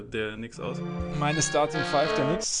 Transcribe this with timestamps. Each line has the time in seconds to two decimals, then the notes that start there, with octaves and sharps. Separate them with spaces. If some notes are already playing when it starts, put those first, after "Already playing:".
0.50 D3 F3 D6
1.31 A#4 C#5 G5
1.74 F3 C#4 D4
2.03 A2 A3 A#4 D#5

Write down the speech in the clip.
der Knicks aus? Meine Starting Five der Knicks